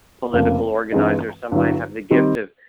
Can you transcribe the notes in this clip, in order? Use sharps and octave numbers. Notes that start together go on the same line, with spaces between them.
F1 F2 C#3 F3 A#3
G2 E3 G#3 C4 D#4
G2 D3 F#3 B3 E4
D#3 G3 C4 D#4 G4